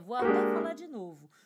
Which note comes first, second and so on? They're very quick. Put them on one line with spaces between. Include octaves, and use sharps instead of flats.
F#4 A#3 G4 G#3 D4